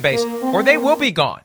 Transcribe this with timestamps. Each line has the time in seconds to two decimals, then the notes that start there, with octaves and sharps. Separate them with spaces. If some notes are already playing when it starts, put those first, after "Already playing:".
0.12 A#3
0.42 C4
0.70 A#3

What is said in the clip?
base, or they will be gone.